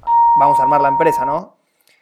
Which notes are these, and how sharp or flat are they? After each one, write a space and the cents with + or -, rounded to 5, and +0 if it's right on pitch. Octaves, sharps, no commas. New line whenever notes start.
A#5 +5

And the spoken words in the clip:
vamos a armar la empresa, ¿no?